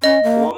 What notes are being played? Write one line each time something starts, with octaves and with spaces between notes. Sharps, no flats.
C#4 D#5
A#3